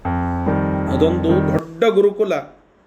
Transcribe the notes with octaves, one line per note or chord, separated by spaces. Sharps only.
F2
D#3 G3
F2
D#3 G3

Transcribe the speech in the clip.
ಅದೊಂದು ದೊಡ್ಡ ಗುರುಕುಲ.